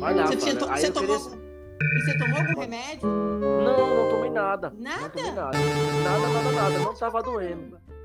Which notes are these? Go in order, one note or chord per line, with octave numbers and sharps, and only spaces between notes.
D4 F#4 G4
D3 D#3
E3 G#3 D5
C#3 C#5
D#3 G4 C5 G5
D3 A4